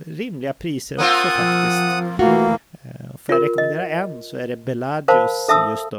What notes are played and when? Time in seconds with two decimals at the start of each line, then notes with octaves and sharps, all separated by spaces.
0.99 A#3 C4 F4 F#5 D#6
1.37 F3
2.19 E3 A3 A#3 F4 F#4
3.29 F4 A#4
3.58 D#5
5.08 A#4 C5 F5 A5 B5
5.48 A4 E5 A5 D#6 E6